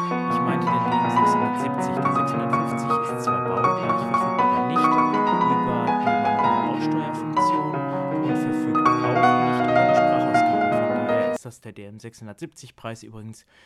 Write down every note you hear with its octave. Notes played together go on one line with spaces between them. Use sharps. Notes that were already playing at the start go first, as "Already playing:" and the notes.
Already playing: F3 C#6
B3
A#2
F3
A#2 B5
B3
A#5
A#2
B5
G#3
B3
C#3
F#3
C#3
C#6
A#2 D#6
A#2
A#2 C#6
A#2
A#3 D#6
B2
B2 D#6
A#3
D#6
F#3 C#6
A#2
C#6
A#2
C#6
F#3
B3 B5
B3
D#3 D#6
C#6
B5
B3 C#6
G#3 B5
A#5
F3
B5
B3
G#3
B3 G#5
G#3 F5
B3 G#5
B5
A#2 A#5
D#3
D#3
D#3
D#3
F#3 B5
F#3
C#3
F#3
D#3
B3
D#3
D#3
D#6
B2 C#6
B2
F5
B3 F#5
B2
D#3 F5
D#5
F#3 F5
D#5
D#3 F5
D#3
A#2 F5
G#3
F5
A#2 D#5
B3
A#3 D#5